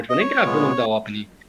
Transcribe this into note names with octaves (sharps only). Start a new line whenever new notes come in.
D#5
C#5
A#2 G#3 B3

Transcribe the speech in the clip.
Tipo, eu nem gravei o nome da opening.